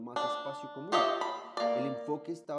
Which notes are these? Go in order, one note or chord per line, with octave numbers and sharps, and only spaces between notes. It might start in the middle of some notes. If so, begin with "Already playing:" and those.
D4
F4 G4 C#5 D#5 E5
B5
A#3 D5